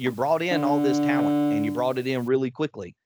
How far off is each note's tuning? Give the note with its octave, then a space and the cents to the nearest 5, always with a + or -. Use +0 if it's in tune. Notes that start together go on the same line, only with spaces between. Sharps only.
D3 -5